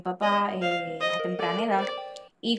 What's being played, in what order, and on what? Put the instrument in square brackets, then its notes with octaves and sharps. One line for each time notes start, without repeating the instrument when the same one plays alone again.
[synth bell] D5 [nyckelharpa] D#5
[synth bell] C5 [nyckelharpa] F5
[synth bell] C5 [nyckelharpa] D#5
[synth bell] A#4
[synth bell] A4 [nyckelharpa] D5
[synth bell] A#4
[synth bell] C5 [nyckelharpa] D5
[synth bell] G5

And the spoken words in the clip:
papá eh, a temprana edad y